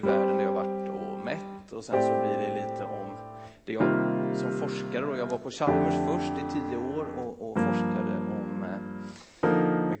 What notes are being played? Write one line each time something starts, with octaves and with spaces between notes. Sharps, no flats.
G3 C4 G4
A2 A3 C4 G4 D5
C3 D#3 G3 A#3 F4
F2 D3 A3 D4 G4
G2 F3 A#3
D3 F3 A#3 D#4 A#4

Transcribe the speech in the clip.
världen där jag varit och mätt och sen så blir det lite om det jag som forskare då, jag var på Chalmers först i tio år och, och forskade om eh, med